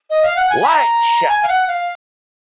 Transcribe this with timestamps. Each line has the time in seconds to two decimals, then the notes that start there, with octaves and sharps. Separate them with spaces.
0.10 D#5
0.23 F5
0.36 F#5
0.50 G#5
0.63 B5
0.69 A#5
1.28 G#5
1.43 F5
1.48 F#5
1.68 F5